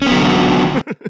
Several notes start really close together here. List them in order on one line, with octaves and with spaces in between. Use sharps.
C#4 B3 F#3 D3